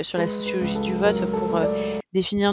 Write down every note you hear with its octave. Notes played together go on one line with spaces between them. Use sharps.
G#3 B4
B4
C#2
A4
F#3 A#4
A4
A3
D5